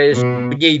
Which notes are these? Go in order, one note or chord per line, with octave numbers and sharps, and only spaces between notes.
B2 B3